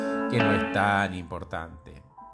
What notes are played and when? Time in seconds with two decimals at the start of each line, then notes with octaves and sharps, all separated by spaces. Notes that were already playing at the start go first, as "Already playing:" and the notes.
Already playing: A3 C#4
0.40 A3 C#4